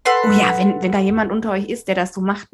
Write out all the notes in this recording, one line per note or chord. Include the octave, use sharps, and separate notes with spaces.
A4 B4 F#5 C6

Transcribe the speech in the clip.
Oh ja, wenn, wenn da jemand unter euch ist, der das so macht,